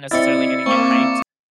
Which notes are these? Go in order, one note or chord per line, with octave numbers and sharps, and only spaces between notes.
C4 E4 D5 D#5 A6 C#7
A#3 C4 C#6 D6